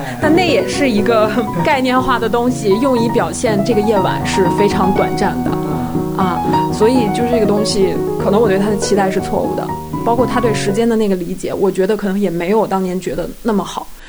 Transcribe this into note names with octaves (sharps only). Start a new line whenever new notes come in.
C#2 F#4
A#4
B2 F#3 C#5
B4
C#2 F#4
A#4
B2 F#3 B4
D#5
C#2 E5
F#5
B2 F#3 B5
A#5
C#2
B2 F#3
E2
C#3 E3
E2 B5
B5
C#3 E3 A#5
A#5
E2
C#3 E3 E5
E5
E2 F#5
G#5
C#3 E3 A#5
A#5
E2
A#5
D#3 F#3 A#5
A#5
E2
G#5
D#3 F#3 F#5
F#5
E2
D#3 F#3
E2
D#3 F#3
E2 F#5
G#5
D#3 F#3
A#5
E2
A#5
D#3 F#3 G#5
F#5
E2 F#5
E5
D#3 F#3 D#5
C#5
E2
G#4
D#3 F#3 F#4
G#4
D#2 A#4
G#4
D#3 F#3 F#4
G#4
D#2 A#4
B4
D#3 F#3 C#5
D#5
D#2 F#5
D#3 F#3 G#5
D#2 A#5
D#3 F#3 B5
C#2 B5
C#6
C#3 F#3 B5
B4